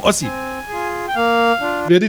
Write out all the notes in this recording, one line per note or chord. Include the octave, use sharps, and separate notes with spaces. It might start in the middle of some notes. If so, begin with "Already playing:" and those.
C4 G#5
F4 G#4
G5
A#3 F5
D4 F4